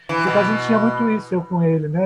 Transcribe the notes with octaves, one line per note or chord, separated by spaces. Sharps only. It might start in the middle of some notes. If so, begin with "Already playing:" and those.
E3
B2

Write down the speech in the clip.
E Pazinho tinha muito isso, eu com ele, né?